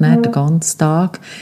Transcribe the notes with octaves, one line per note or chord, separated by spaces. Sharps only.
A#3